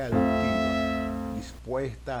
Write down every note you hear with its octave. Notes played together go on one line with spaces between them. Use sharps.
F2 A3 C4 E5 F5